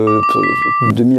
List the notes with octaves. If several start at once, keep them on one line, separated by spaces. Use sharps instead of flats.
D6
D6
B6
B6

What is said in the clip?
2000 hmm.